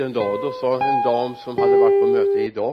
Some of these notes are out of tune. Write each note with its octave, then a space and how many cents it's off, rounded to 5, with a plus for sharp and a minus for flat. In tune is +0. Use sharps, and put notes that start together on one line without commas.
C5 -45
G#5 -30
G4 +25